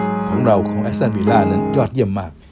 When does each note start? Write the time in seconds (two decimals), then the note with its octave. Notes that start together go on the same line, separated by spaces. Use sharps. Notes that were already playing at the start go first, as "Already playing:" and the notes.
Already playing: G#2 F#3 G#4
0.32 G#2 G#3
1.27 F#2 D#3 G#3 G#4